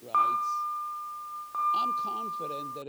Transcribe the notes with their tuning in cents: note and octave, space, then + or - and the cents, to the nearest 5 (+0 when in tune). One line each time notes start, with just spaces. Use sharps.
D6 +40
D6 +35